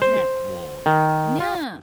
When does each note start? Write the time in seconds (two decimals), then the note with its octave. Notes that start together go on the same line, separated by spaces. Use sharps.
0.02 C5
0.86 D#3
1.40 F4